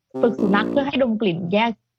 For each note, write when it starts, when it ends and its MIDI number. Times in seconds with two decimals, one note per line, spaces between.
0.15 0.33 48
0.38 0.82 34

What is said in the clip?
ฝึกสุนัขเพื่อให้ดมกลิ่นแยก